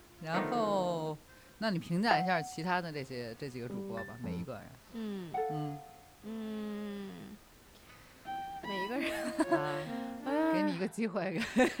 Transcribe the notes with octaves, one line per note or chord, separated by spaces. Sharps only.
D3 D#3 F3 A3 B3 D#4
F#5
G3
A6
F2
A4 F5 F#5
G5
B5
E4 D#5
F4 C#5
A#3 C4
D4 A#4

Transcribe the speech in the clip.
然后，那你评价一下其他的这些这几个主播吧，每一个人。嗯嗯嗯，每一个人，啊，哎，给你一个机会，